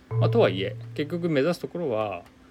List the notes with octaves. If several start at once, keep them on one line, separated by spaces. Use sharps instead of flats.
A#2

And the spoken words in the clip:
まあ、とはいえ結局目指すところは、